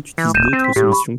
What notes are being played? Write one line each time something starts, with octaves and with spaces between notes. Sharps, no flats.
E3
D#1 G6 D#7 E7
C4
B6
A2 G4
B5 C#6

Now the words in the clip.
tu utilises d'autres solutions